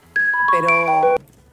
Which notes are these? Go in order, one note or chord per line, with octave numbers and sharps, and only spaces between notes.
G#6
B5
C#6
D7
G5
B4